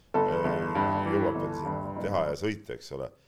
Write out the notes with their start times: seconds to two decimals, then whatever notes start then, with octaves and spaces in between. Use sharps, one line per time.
0.14 G1 A4
0.45 G1
0.75 G2
1.06 E3
1.35 G1
1.65 G2
1.96 F#1